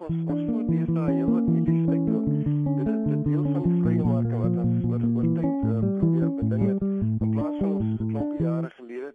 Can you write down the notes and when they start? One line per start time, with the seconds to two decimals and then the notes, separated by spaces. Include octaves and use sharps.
0.09 E3
0.29 D4
0.48 A#3
0.69 E3
0.88 E3
1.08 C#4
1.28 A#3
1.48 E3
1.68 E3
1.88 C#4
2.07 A3
2.27 D3
2.46 D3
2.66 C#4
2.86 A3
3.06 D3
3.26 D3
3.45 C#4
3.65 F3
3.85 A#2
4.05 A#2
4.25 A#3
4.44 F3
4.64 A#2
4.84 A#2
5.03 A#3
5.23 E3
5.44 C#4
5.63 A2
5.83 G3
6.02 E3
6.22 C#4
6.42 A2
6.61 G3
6.81 G3
7.02 A2
7.21 A2
7.41 D4
7.61 G3
7.80 A2
8.00 A2
8.20 D4
8.40 E3